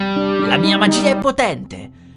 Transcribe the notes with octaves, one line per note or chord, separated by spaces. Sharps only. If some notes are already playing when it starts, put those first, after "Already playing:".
Already playing: G3
D4
D4
D#4
D#4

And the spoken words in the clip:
La mia magia è potente